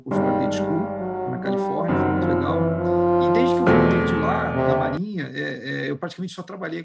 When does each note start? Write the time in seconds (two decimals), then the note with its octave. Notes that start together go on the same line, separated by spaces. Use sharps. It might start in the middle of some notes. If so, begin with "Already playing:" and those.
0.11 G1 G2 D#3 G3 G#3
0.55 G3
1.00 F#3
1.44 G3
1.88 F#1 F#2 D#3 F#3 G3 C4
2.18 F3
2.48 E3
2.77 F3
3.66 E2 B2 F#3 A3 C4
4.55 C3